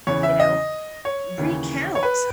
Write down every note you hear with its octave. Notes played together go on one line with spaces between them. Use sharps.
E2 C#3 E3 C#5
E5
D#5
C#5
D#2 C#3 E3
C#5
B4